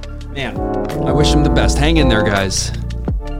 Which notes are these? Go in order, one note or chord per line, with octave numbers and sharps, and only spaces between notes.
G#2 C#4 F#4
E2 D3
A#1
E2 F3 C4